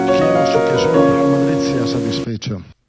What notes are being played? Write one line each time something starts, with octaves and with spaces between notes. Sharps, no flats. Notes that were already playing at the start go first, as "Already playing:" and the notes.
Already playing: A#2 F#3 C#4 F4 F#5
C#5
D#5
F5
A#4
B4
C#3 F3 A#3 C#4 F4 C#5